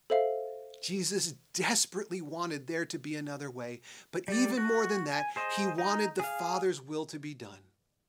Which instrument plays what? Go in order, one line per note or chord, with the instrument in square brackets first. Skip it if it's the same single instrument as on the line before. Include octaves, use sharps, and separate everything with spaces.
[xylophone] A4 C5 E5 F5
[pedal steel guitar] G3 D5
F#4
G#5
G#4 C5 D#5
D#4
G#4 F5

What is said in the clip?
Jesus desperately wanted there to be another way, but even more than that, he wanted the Father's will to be done.